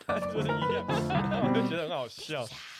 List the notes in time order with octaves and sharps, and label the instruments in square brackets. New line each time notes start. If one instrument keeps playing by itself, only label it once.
[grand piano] F#1 D5 D6
D5 D6
F2 D3 F3 A3
A#4 A#5
F#1 B4 B5
F2 D3 F3 A3
C2
B2 G3 C4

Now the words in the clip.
就是一样，然后我就觉得很好笑，